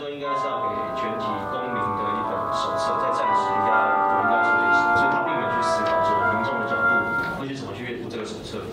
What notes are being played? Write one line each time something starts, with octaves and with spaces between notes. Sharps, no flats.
G#3 C4 E4 G4 C6
G3 B3 D4
C#6
G#3 C#4 E4
B3 D4 G4 B5
F5
A#3 D4 F4 F5
G3 B3 E4
A#3 C#4 F4 F5
F5